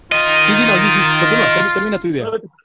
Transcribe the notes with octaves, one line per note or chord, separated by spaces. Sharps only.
D#3 F4 D#5